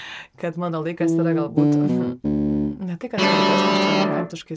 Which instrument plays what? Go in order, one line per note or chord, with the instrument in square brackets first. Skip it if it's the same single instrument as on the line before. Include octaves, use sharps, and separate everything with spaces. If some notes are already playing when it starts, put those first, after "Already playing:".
[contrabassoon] E3
D3
B2
D2
[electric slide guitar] F#3 A3 D4 [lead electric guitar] G3